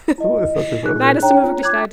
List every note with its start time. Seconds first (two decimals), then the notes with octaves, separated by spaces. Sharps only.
0.18 E4 D#5
0.83 D#4 G#4 F#6
1.22 D4 C#5 G5 A#5
1.44 F4
1.63 D6 F#6 G#6